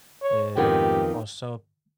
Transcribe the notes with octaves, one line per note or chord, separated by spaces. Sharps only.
C#5
F2 D#3 B3 G4